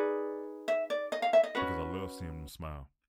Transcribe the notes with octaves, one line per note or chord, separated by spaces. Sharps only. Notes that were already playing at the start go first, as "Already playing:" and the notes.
Already playing: D#4 G#4 B4 D5
E5
D5
D#5
F5
E5
D#5
C#4 F#4 B4